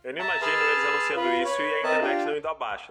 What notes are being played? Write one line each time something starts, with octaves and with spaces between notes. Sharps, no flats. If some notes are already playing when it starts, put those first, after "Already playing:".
E5 A5 A#5
G#4 B4 A5 C6 E6 F6
F4 B4
B4 C#5
C4 A#4 D#5 E5 A5 F#6
D4 F4 G4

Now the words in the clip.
Eu não imagino eles anunciando isso e a internet não indo abaixo.